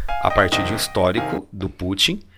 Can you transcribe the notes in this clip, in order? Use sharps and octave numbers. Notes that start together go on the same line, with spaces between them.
F5 G#5
D#5 G5
C2 C3 D#3 D#5 G5
C3 D#3 F5 G#5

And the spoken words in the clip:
a partir de um histórico do Putin